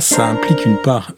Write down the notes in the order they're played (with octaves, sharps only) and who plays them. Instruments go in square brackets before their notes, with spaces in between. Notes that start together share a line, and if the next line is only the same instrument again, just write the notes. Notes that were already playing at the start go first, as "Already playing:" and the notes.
[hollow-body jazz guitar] D4 C5 [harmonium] A#4 A#5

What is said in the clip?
ça implique une part